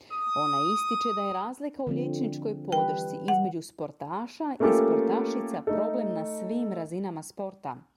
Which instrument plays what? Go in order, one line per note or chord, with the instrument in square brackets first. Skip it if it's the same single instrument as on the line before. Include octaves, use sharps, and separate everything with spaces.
[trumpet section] D#6
[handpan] D3 F3 C4
[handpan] E3 G3 B4 [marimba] G5
[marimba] F#5
[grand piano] A3 A#3 C#4 F4 G4 A4
A3 D#4 A4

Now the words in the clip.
Ona ističe da je razlika u liječničkoj podršci između sportaša i sportašica problem na svim razinama sporta.